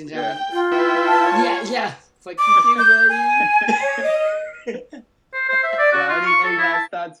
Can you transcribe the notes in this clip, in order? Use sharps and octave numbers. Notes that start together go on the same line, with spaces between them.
G5
F4
E4 B4 G5
A5
C#5 G#5
D6
G6
G#5
C#5
D#5
C5
C5
E5
D5
F#4
F4
C#6
A4
E4
A5